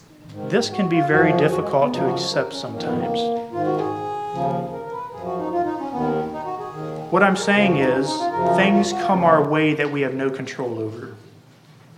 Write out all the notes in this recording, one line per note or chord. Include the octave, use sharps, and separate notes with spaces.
G#2 D#3
F#4
F4
F#2 F3 F#4
G#4
F#4
G#3
B3
F#2 C#3 F3 D#4
F#4
A#4
C#4
F2 D#3 A#3
B3
A#3
G#2 D#3 F4
F#4
G#4
D#2 C#3 F3
A#4
A#4
B4
F#2 F3 G#4
F#4
D#4
F4
D#4
C#4
D#2 D#3 B3
D#4
F#4
G#4
D#2 D#3
F#4
G#4
A#4
F2 C#3 F3 G#4
F#4
D#4
C#4
D#4
F4
F#2 C#3 F3 A#4
A#4
F#4
F4
F#4
F4
D#2 C#3 F3 C#4